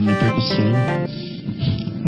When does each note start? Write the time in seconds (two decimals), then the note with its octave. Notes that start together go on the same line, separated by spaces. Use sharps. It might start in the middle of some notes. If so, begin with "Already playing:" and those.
0.06 G4 D5 G5
0.28 C4
0.50 G3
0.71 G4 D5 G5
0.88 F3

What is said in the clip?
na percussão.